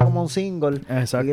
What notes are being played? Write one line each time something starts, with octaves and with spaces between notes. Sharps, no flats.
B2